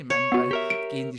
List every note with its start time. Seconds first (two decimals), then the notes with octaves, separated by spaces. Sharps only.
0.10 C#5
0.32 B3 F#4
0.51 G4 A#4 E5
0.70 D7